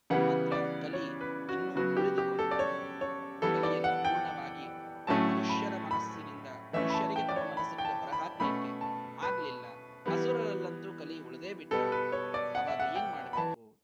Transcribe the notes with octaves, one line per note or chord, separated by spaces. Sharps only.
C#3 E3 G3 B3 F#5
D5
C#5
B4
F#4
C#3 F#3 B3 F#4
G4
G4
A4
D5
C#5
C#5
E3 G3 B3 A4
D5
F#5
G5
A2 F#3 A3 C#4 A5
B5
B5
E3 A3 C#4 E5
B5
A5
G5
D5
C#5
B5
G5
A5
B5
B2 A3 C#4 B5
A5
B4
E3 G3 B3
B2 G3 B3 A4
B4
C#5
D5
F#5
E5
F#5
G5
B5
E3 A5